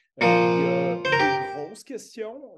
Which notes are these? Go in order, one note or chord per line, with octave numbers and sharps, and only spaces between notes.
A#2 F3 F4
C5
A#4
G4